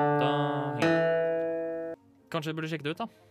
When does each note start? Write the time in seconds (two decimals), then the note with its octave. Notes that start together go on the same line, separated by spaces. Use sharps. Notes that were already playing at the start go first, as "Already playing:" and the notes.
Already playing: D3
0.82 E3